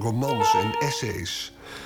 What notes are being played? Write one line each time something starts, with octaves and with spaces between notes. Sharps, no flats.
A#4
A4
A#4